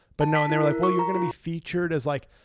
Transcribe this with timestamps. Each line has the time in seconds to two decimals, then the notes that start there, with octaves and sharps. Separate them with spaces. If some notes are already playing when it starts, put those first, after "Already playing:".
0.21 A5
0.35 B6
0.50 E4
0.63 A#4
0.83 C#6
0.99 A#5
1.15 F4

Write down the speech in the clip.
But no. And they were like, well, you're going to be featured as like,